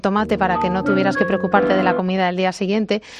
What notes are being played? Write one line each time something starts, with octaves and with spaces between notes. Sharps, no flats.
D#2
A5 D#6
C3 D4 C#5 F6
F#2 C5 C#6 G#6
G2 E3 B3 F4